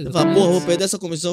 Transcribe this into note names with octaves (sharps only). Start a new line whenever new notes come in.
D3 E4